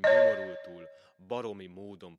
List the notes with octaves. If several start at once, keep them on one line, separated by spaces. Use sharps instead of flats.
C#5 D#5